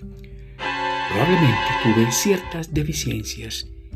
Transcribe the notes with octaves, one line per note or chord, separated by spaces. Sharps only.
C#4 F#4 C5 G#5 A5 B5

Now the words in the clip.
Probablemente tuve ciertas deficiencias